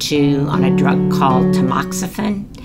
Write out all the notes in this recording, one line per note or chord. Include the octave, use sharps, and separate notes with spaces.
D3
F#3
D3
F#3
F#3